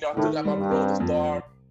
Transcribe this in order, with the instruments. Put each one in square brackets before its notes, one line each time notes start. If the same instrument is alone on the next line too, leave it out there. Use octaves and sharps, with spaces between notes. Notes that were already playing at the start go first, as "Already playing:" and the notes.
[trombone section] A2 [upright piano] D#3
[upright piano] G3
[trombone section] G2
[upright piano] C4
F2